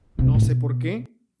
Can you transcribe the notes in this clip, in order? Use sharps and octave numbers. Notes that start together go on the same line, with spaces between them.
C3
G3
A2
B2